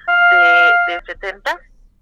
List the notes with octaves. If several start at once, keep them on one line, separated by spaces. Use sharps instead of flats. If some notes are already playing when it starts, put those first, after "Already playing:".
F5